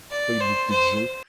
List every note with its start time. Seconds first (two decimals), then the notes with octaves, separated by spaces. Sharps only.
0.11 D5
0.40 C5
0.70 C5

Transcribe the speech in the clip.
couper beaucoup de jeux